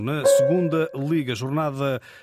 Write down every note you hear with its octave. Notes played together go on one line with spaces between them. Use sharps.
C5 C#5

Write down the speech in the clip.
Na segunda Liga, jornada